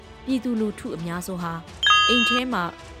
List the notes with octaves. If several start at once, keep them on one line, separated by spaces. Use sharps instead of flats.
D#6 G#6 G7